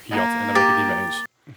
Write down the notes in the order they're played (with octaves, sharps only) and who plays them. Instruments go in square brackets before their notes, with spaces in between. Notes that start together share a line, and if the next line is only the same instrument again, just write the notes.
[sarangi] A#3
[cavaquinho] G4 [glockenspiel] A6